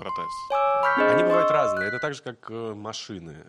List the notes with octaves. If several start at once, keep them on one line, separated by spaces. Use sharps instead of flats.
C6
C#5 G#5 D6 E6
B5 C#6 F6 G6 B6
C4 D4 G#4 C5 D#5
D#5 C6 C#6 E6
F#6 B6